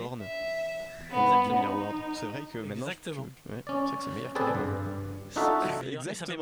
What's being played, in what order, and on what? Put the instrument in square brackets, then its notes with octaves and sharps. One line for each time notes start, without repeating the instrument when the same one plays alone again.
[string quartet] E5
B3
D#4
[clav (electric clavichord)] C#4 D5
C4 G#4 A4 B4 D5 A5
G2
D4 D#4 F4 F#4 A4 E5